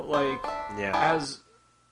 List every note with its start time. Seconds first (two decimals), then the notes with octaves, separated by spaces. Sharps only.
0.13 B3 C5
0.44 D4 E5
0.93 B3 D4 E4 G4 G#4